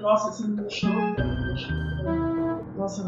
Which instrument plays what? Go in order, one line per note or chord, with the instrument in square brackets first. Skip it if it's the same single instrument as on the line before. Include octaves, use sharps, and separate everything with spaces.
[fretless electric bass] F#3 A3 [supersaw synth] G#4 G#5 E7
[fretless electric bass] F#1 C2 B2 [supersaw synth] G6
[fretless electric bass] D#2
[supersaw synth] E4